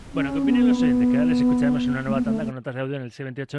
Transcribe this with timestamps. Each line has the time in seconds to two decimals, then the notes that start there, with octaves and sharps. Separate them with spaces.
0.14 C#4
0.46 B3
0.78 B3
2.07 A3
2.16 B3
2.25 A3